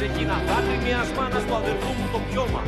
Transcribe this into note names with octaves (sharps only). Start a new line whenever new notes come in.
D#4 F#4
D#4 E4
F#4 A4
E4 G4
D#4
B3
D#4
B3
F#4 G#4
D4
G4 B4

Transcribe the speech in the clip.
Έχει ένα δάκρυ μιας μάνας του αδερφού μου το πιώμα.